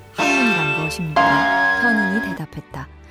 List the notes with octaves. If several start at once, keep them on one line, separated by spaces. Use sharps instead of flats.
G3 A3 F4 E7
F#2 F5 C6 G#6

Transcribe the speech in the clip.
학문이란 무엇입니까? 현인이 대답했다.